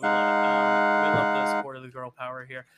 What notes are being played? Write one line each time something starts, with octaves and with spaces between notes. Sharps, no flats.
G#3 D#4 F5 F#5 F#6